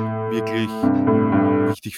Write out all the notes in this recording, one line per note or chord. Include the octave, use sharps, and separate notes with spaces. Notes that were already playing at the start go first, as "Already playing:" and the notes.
Already playing: A2
G2 C3
A2
G2